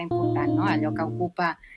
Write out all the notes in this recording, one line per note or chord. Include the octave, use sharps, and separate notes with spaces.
A#2 F4
D#4
A#2 D4
D#4
A3
A#2